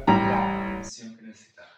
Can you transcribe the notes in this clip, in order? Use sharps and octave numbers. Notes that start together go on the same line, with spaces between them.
A1 G3 A#5